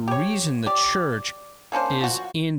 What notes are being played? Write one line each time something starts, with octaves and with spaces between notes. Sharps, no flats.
G4 C#5
G4 D5
A#3 C#4 D4 C5
F3 F#4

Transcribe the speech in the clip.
reason the church is in